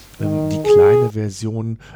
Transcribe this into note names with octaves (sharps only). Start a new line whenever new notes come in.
D#3
G#4